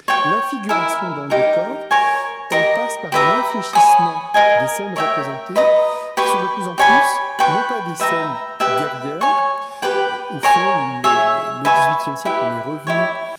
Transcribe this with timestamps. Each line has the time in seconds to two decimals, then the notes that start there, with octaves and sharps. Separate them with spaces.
0.08 C#5 G5 C#6
0.69 E4 A#4 E5 G#5
1.30 D#4 G4 A#4
1.91 A#4 C#5 G#5 C#6
2.52 G4 A#4 D#5
3.12 G4 B4 E5 A#5
3.73 C#5 G#5 B5 D#6
4.34 A#4 D#5 G#5
4.96 A#4 C#5 E5 G5
5.56 B4 D#5 A#5 D#6
6.17 G4 B4 G5 C#6
6.78 G4 C#5 G#5 B5
7.39 B4 G5 C#6
8.00 B4 E5 G5 A#5
8.60 G4 B4 E5 G5
9.21 C#5 G#5 C#6
9.82 G4 B4 G5
10.43 A#4 C#5 G#5
11.04 G#4 C#5 E5
11.65 B4 E5 G#5 C#6
12.25 E4 G4 B4 E5
12.87 E4 G4 C#5